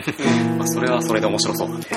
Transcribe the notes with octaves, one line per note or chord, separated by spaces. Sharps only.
A#2 E3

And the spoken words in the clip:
まあ、それはそれで面白そうだね。